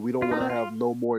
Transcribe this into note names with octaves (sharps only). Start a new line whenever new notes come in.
F4
D#4
C4
F4